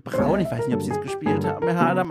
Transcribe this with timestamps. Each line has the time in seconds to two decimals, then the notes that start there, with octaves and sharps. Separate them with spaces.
0.14 C5
0.18 C2 B2 G#3 B3 C#5
0.31 D#5
0.45 E5
0.59 A#4
0.72 G2 D3 F#3 A#3 A4
0.91 G#4
1.08 G4
1.26 G2 D3 F#3 A#3 G#4
1.44 A4
1.62 A#4
1.80 C#3 F#3 B3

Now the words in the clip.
Braun. Ich weiß nicht, ob Sie es gespielt haben, Herr Adam,